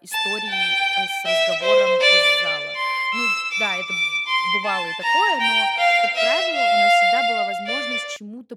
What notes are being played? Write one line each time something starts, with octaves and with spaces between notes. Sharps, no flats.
A5
G5
E5
C5
D5
C6
E6
D6
D6
C6
A5
A#5
G5
F5
E5
F5
D5